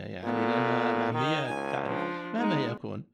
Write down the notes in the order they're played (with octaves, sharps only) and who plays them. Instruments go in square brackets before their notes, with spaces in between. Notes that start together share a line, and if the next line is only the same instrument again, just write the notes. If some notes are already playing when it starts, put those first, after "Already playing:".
[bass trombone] A#2 [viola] B3 A4
[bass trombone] D#3 [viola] D#4 D#5
[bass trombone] C#2 [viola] G#5
[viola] F3 D4
[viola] G#3 B3 [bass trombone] D#4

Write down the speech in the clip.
يعني لأن العاميه تعرف مهما يكون.